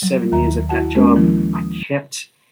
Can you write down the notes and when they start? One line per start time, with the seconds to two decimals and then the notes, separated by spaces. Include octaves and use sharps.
0.02 F#3 G3
0.32 D#2 D#3 E5 A#5
0.69 E4 F#4 F#5 A5
0.95 G#3 A#3 C#4 A#4
1.16 D#3 F3 E4
1.55 D#6